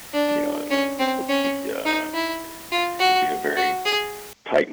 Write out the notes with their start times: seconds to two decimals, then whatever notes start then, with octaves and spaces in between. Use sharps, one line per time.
0.13 D4
0.71 C#4
0.99 C4
1.28 C#4
1.85 D#4
2.13 E4
2.71 F4
3.00 F#4
3.57 F#4
3.85 G#4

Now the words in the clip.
you know, it'll be uh, it'll be a very tight